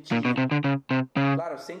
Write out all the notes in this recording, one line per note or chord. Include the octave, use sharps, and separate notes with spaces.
A#2
B2
C3
D3
C#3
C3
C#3